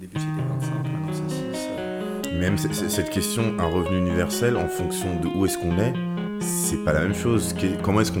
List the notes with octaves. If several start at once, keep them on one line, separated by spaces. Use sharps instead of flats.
D#3
C3
D#3
D#3
F#3
C4
D#4
F#3
G#3
C#4
D#3
G#3
D#4
G#3
G#3
G#4
C#5
G#3
F#4
F#4
F#3
F4
F4
F4
F3
F3
G#3
F3
G#3
F2
G#3
F2
G#3
F2